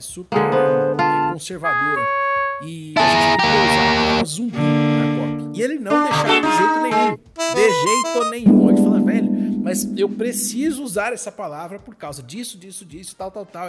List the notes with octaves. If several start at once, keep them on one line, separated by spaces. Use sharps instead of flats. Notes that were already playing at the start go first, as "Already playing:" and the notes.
D3 G#3 A#3
B3 C5
F4 A5
G#4
C#5
E4 G#4 A5
A#5
A#3 G4
D3 A#3
D4
B2 D3
G#3 F#4 A4
D#4 F4
D#4
G#3
E4
B3
B4
C6
E4
D#5
G3 G#3 A#3 B3 D4 E4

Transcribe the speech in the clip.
super é, conservador. E a gente queria usar a palavra zumbi na copy. E ele não deixava de jeito nenhum. De jeito nenhum. A gente fala, velho, mas eu preciso usar essa palavra por causa disso, disso, disso, tal, tal, tal.